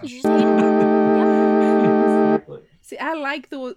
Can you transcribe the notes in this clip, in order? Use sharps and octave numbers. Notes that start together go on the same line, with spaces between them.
A3 D#4 G4